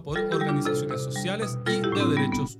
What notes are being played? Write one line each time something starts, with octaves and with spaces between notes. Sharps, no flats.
G3 F4 A4
E4 G4
G3
D4 F4
C3 F4 A4
C3
G3
B2
G3 F4 A4
E4 G4
A2 D4
C4 E4
G3 B3
B3